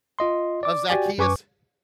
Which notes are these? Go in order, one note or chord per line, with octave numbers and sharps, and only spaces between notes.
F4 D#5 C6
D5 D6
F#4 G4 D5 G#5
F#2 B4 G#5 C#6 D6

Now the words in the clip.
of Zacchaeus